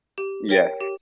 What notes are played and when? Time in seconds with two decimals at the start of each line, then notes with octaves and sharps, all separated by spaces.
0.18 G4
0.49 A#4 C#5 G5
0.80 G4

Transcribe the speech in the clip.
yes,